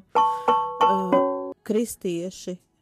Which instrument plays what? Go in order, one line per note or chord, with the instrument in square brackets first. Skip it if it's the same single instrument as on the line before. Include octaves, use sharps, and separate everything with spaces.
[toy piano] B4 A5 C#6
B4 A5 C#6
B4 A5 C#6
C#4 F#4 C#5